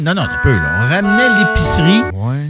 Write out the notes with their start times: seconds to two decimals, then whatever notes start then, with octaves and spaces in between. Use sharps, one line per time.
0.18 B3 C#6 G#6
1.04 A3 F#5
1.64 D4 F#4 A5 C#7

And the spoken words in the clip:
Non, non, un peu, là. On ramenait l'épicerie. Ouais.